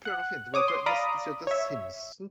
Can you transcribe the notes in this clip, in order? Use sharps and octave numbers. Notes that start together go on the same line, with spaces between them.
F#5 F#6
C#5 D6 D#6
C6
D5 F5 A#5 B5 D6 D#6
C#5 E5